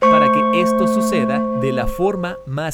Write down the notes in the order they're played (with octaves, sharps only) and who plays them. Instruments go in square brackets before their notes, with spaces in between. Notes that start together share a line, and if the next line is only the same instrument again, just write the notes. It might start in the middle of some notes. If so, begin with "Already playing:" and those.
[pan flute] A3 [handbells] C5 C#6